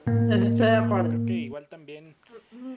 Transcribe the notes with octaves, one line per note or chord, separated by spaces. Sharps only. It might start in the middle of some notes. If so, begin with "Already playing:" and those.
A2 A#3